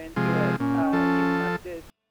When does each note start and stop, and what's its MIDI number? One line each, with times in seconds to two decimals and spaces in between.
0.16 0.56 48
0.16 0.56 53
0.16 0.56 56
0.60 0.82 46
0.60 1.40 61
0.93 1.56 53
0.93 1.56 69